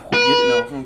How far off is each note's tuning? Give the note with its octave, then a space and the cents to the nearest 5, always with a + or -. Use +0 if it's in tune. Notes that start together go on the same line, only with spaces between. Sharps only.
B4 -30